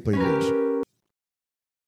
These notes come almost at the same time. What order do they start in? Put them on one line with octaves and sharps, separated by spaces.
C#4 B4 A#4 G4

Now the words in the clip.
para a igreja?